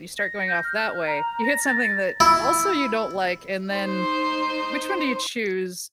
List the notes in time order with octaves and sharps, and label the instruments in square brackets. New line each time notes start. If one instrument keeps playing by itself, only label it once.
[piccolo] A#6
G6
F6
A#5
A#6
A6
A6
[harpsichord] E4
[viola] D#4 C5